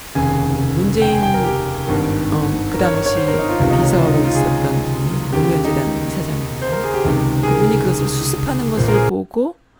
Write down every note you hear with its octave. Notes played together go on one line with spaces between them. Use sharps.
F1 D#2 C#3 G#5
G5
G#5
G5
A#4
G4
G#1 G2 D#3
A#4
C#5
C#5
C#5
C5
A#4
D#4
F4
C#2 C3 D#3 F4
D#4
C#4
F4
D#4
D#4
F4
G#4
G#4
D#2 C#3 G4
G4
D#4
C5
A#4
G#4
G4
C#2 C3 D#3
G#4
A#4
A#1 A#2 C5
A#4
G#4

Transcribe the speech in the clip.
그 문재인 어, 그 당시 비서로 있었던 분이 노무현 재단 이사장이었나요? 그분이 그것을 수습하는 것을 보고